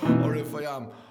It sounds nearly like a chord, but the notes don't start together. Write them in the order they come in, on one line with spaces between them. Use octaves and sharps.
D#4 E3 B2